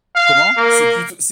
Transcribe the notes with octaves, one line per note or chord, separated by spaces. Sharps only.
F5
A#3